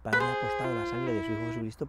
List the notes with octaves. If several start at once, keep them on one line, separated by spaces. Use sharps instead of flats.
B4
G#4 C5
F4
E4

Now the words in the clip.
Padre ha apostado la sangre de su Hijo Jesucristo